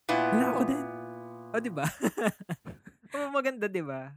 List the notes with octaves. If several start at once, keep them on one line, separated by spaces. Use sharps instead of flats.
A#2 B3 E4